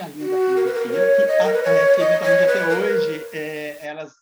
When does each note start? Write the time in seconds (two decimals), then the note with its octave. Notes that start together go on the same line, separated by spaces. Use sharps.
0.21 F#4
0.56 A#4
0.66 B4
0.74 A#4
0.92 C#5
1.28 D#5
1.44 A#4
1.53 B4
1.63 C#5
1.99 D#5
2.22 C#5
2.47 B4
2.70 A#4